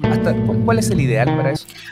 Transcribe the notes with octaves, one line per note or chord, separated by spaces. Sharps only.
B1 A#2 A3
G#2
C3 E3
D#3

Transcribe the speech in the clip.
Hasta, ¿cuál, es el ideal para eso?